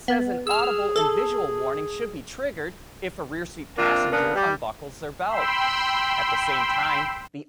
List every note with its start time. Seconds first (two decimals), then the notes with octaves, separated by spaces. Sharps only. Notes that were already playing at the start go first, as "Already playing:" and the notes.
0.08 B3
0.47 G#4 E6 F6
0.96 A4
3.78 C3 A#3 D4 F4
4.12 C#3 A#3 B3 D4
4.35 G3
5.27 G5 B5 C6 E6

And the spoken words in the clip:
says an audible and visual warning should be triggered if a rear seat passenger unbuckles their belt. At the same time, the